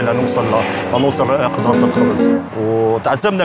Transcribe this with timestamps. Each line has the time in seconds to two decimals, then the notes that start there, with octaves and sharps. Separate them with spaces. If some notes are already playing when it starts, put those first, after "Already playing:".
Already playing: G#3 B3
0.20 F#2
0.51 F#2
0.81 F#2
1.12 D#3
1.42 F#2
1.58 G#3
1.66 A#3
1.73 F3 G#3 B3
1.96 G#3 B3
2.04 F2
2.11 D#4
2.19 A#3 C#4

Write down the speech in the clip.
لنوصل لنوصل رائقه ربطة خبز. وتعذبنا